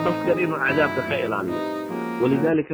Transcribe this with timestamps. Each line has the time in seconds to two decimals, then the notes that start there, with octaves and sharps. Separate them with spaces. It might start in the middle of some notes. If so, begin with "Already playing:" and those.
Already playing: A2 E3 A3 C4 D#4
0.24 D#3 G3 C4 E4 G#4
0.65 F#2 D#3 F#3 A3 D4 E4
1.06 A2 F3 A3
1.48 G3 C4 D#4 E4 G4 B4
1.89 F3 G#3 A#3 C#4 F#4
2.30 A#2 F3 A3 C#4 F#4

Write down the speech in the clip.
dadkan inuu cadaabka ka ilaaliyo. Walidalika